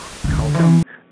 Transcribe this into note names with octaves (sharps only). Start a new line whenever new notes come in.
D3
D#3
D3
E3